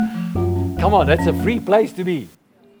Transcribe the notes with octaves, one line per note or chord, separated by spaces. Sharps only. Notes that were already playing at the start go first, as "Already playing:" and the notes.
Already playing: A3
F3
F#2 F4
C#4
E2 A3
E2 F3
F2 C#4
A3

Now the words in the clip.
Come on, that's a free place to be.